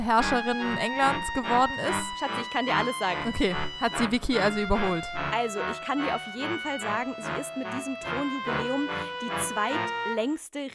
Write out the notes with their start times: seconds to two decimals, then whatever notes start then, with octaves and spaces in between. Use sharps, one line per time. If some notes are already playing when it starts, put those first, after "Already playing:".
0.18 G2 D#3 G3 G#5
0.59 A#2 F#3 A#5
1.01 F2 C3 E3 G3
1.43 F#2 C#3 E3 G3 A#5
1.83 G2 D#3 G3 B5
2.25 A2 E3 G3
2.66 D#2 D#3 G3 C6
3.08 D2 D3 F3 B5
3.49 D2 D3 F#3
3.90 D#2 C#3 E3 G3
4.32 D#2 D3 G3 F5
4.72 G#2 E3 G3 F5
5.14 D2 C#3 F3 E5
5.55 D#2 D#3 F#3
5.97 D#2 D#3 F#3 F#5
6.38 A2 F#3 F#5
6.80 A2 E3 G3 E5
7.20 D#2 C#3 F3
7.62 A2 F#3
8.03 E2 C#3 F3 C5
8.45 D2 C3 D#3 F#3 B4
8.86 F2 D3 G3
9.27 F2 C#3 E3 G3
9.69 A2 F3 A#4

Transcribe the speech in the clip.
Herrscherin Englands geworden ist? Schatzi, ich kann dir alles sagen. Okay. Hat sie Vicky also überholt. Also, ich kann dir auf jeden Fall sagen, sie ist mit diesem Thronjubiläum die zweitlängste